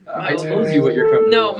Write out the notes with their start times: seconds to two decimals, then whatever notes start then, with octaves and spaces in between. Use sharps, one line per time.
0.18 D#3
0.98 A4